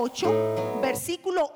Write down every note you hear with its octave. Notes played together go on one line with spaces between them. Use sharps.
A2 D#4
F#3 B3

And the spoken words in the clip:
8, versículo